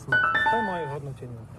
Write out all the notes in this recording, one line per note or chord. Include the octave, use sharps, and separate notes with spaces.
F#6
E6
A6
A5